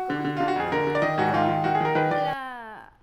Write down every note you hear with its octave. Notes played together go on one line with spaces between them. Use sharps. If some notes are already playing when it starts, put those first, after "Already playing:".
Already playing: F#4
D3
D3
D3 F4
F#4
F2 G#4
D3 A#4
D3
D5
D#3 D#5
G#2 F#4
D#3 F4
D#3
D#3 F#4
G#4
D#3 A#4
D#3 B4
D#3 D5